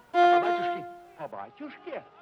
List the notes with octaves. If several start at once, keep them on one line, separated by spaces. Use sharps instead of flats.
F4
F4